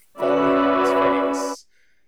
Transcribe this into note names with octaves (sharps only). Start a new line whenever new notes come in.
C#4 F#4 B4 D5 E5